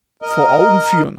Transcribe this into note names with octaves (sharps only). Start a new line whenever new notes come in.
A#4 D#5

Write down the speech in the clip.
vor Augen führen.